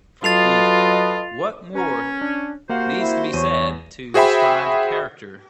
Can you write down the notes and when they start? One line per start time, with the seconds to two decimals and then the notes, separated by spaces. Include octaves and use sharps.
0.24 F#3 F4 A4 B4 D#5 A6 C7 F7
1.75 C#4 B4 A#5
2.21 D4
2.69 C3 A#3 F#4 C5 F5 F#5
3.00 E4
3.33 E2 C#5 D#7
4.14 F#4 G#4 C5 E5 G5 B5